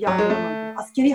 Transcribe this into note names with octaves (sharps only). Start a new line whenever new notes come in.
F#3
G#3
A3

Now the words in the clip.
yargılamadır. Askeri